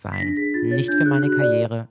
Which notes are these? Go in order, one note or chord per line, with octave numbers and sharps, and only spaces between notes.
B6
D4 A#6
G#4 B6
F4 A6
C#5 A6
D4 G6
G#4 F#6
F#4 F#6
D5